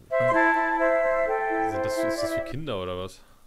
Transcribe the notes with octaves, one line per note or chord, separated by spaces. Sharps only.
C5 E5
C6
E4 A5
E4
C5 E5
C5
A4 G5
E4
C5
E4
E4 D5
E5